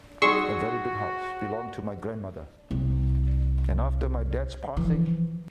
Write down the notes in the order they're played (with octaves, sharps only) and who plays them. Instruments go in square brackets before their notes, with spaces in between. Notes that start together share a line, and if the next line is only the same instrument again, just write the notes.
[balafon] G3 D#4 D5 [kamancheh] F#4 [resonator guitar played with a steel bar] G#4 [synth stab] C6 C#6 E6
[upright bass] C2
E3 F3